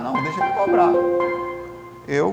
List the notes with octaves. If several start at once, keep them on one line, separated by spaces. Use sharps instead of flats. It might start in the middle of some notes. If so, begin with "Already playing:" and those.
C6
G5
F4
C5
C6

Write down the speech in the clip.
Não, deixa me cobrar. Eu